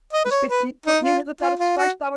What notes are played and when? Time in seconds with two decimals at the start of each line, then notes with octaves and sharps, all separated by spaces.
0.13 D#5
0.25 B4
0.31 C#5
0.50 B4
0.86 D#4
1.04 F4
1.41 F4
1.59 F4
1.77 F#4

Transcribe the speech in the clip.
específico e o resultado que só estava